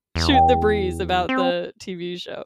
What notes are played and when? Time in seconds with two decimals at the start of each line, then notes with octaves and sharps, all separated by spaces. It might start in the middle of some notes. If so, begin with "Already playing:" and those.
0.16 E2
0.34 G5
1.29 C4